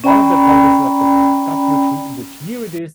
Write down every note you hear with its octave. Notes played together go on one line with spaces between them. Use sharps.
C#4 D5 G5 A#5 B5